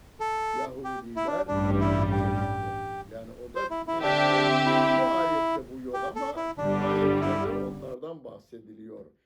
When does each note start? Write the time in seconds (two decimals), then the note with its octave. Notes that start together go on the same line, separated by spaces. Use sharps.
0.20 A4
0.84 G4
1.16 E4
1.27 D4
1.48 A1 G2 G3 D4
1.80 E4
2.12 G4
3.55 C5
3.71 E4
3.87 E4
4.03 D3 C4 D4 G4 E5
4.66 E4
5.94 G4
6.16 A4
6.36 E4
6.58 G1 G2 D3 G3 D4
7.21 E4